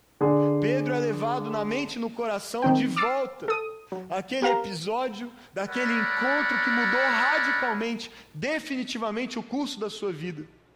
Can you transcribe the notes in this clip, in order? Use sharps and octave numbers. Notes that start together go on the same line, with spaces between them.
D3 G#4
D#3 C4 G5
D6 E6 F6 A6 C7 D7
A4 D#6
F#3
G4 A#4 F5 A#5
A4 A#4 C#5 D5 F#5 B5